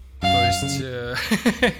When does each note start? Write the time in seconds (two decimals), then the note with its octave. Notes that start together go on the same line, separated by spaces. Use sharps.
0.22 F#2 F5
0.62 C#3